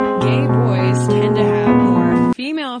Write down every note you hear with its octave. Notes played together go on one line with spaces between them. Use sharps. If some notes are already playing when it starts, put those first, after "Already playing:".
Already playing: G#3 C4
B2
B2
B2
G#3
G#3
A#2 B3
F3
B3